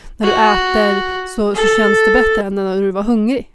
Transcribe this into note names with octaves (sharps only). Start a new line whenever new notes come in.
F#4
A4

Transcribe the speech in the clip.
när du äter så, så känns det bättre än när du var hungrig.